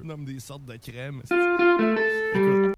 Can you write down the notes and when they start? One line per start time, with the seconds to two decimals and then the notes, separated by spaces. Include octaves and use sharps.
1.31 F4
1.59 F4
1.79 A3
1.96 A4
2.35 G3